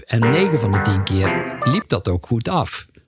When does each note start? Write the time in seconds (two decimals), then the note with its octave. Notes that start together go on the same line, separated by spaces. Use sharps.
0.22 G2 D3 G3 A#4
0.73 G2 D3 G3
1.23 E2 C3 F3
1.62 D5